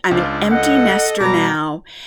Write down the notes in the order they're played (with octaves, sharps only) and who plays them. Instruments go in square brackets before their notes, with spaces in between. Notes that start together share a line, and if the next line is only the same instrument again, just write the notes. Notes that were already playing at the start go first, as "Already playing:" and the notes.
[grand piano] C#2 [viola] D4 F4
[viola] A4 D#5 [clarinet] F#5
[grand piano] B2 [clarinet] G3 [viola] A#5 D6